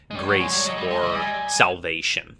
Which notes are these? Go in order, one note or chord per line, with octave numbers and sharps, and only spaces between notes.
G#3
G3 C#5
F#3
G#3
G3
F#3 D#5
G3
G#3
G3
G#5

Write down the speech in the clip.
grace or salvation.